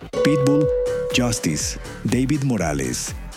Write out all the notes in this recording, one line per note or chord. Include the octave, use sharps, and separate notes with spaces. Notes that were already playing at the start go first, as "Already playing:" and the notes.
B4 C#5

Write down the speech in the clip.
Pitbull, Justice, David Morales,